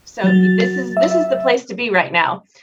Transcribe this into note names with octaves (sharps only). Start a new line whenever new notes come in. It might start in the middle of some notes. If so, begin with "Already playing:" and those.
F#3 A6
E5